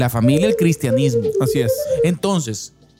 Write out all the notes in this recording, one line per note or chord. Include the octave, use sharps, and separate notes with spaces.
D5
A#4
C5
A#4
A4
C5
A#4
A#4
A4
G4
A4
A#4
C5
D5
C5
A#4